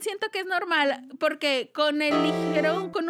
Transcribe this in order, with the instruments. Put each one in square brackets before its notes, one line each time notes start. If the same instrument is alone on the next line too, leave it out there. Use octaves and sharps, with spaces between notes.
[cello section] F3 E4 [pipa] F#3 D#5 E5 [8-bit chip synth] G4 [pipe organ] A4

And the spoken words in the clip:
siento que es normal, porque con el ligero, con